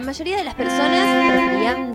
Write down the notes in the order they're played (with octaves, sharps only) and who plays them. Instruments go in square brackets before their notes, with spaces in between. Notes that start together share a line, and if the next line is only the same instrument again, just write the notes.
[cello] C4 F4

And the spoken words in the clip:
mayoría de las personas preferían